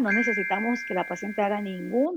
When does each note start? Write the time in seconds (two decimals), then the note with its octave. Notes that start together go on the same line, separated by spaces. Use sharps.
0.08 G6 G#6 C7 D7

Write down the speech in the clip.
no necesitamos que la paciente haga ningún